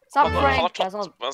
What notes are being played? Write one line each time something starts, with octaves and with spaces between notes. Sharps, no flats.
E2 A4
G#4